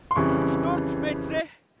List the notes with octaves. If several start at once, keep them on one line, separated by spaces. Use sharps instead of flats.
C6
F2 C#3 E3 G3 C#6